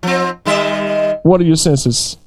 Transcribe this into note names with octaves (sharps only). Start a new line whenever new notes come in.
F3 C4
D#3 G3 E5